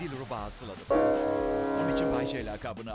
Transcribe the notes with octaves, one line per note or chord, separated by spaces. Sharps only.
C#2 G#2 C#3 D#4 C#5